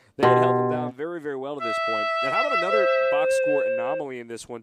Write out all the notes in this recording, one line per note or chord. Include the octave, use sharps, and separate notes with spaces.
B2 G4 C6
E5
C5